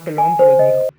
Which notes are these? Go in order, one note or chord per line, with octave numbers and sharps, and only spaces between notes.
G#5
C5
D#5